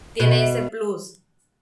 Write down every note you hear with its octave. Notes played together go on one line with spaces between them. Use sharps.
B2